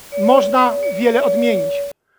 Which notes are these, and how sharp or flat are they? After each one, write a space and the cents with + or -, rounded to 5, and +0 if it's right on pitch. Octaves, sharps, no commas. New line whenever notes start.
C#5 +45
C#5 +40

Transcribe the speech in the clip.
można wiele odmienić.